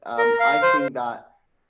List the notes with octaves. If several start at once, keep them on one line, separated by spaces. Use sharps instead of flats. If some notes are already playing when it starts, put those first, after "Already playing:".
A#4
F5
C5